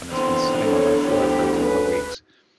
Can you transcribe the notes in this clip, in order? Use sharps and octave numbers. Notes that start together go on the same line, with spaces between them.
E2 D3 C4 C6
D4 A4 C#5
D2 G4 C5
G#3 C#4 B4